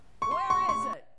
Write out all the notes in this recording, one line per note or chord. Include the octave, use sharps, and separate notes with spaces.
C#6
C6
C#6
C#6